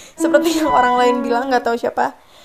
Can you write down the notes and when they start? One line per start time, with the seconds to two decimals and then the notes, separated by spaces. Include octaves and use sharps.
0.18 E4
0.66 F#5 B5
1.03 C#4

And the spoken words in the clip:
Seperti yang orang lain bilang nggak tahu siapa